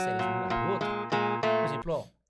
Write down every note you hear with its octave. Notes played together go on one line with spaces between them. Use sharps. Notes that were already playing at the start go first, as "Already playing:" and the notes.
Already playing: F#3
A#2
A#2
A#2 G#3
A#2 G#3
A#2 A3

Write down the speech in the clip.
séries de um lugar pro outro. Por exemplo, ó,